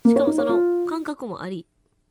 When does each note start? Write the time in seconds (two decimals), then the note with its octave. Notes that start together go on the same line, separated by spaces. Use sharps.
0.05 A#3
0.16 C#5
0.27 D#4
0.38 C#5
0.49 F4